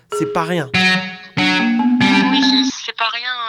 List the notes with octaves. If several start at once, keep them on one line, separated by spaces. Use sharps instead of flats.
G#4
F#3
F#3 D4
A#3
B3
G3 C4
C#4
C4
C#4
C4